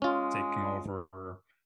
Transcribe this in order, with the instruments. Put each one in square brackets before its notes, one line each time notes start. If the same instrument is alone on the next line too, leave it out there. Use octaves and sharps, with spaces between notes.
[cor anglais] G#3 [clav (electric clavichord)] C#4 F4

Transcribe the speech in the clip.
taking over